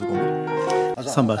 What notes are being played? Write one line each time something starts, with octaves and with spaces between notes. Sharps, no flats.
F4
C3 D#3 F#4
A#4
C5
F#4 A#4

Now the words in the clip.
som kommer. Altså, Sandberg.